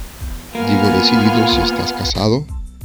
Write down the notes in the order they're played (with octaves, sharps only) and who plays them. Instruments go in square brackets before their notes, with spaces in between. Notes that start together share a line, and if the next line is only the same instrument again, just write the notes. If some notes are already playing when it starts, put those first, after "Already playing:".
[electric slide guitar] A#3 [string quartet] B3 [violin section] F4 G#5 F6